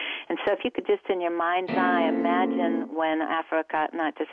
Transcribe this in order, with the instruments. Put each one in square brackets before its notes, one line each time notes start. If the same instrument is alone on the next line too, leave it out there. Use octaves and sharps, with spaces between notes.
[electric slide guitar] A3 A#3 C4 C#4 F4 A4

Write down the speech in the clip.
And so, if you could just, in your mind's eye, imagine when Africa, not just